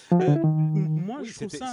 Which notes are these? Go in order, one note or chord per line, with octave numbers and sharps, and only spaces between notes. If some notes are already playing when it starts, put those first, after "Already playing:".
F3
F#4
D3
E4
D#3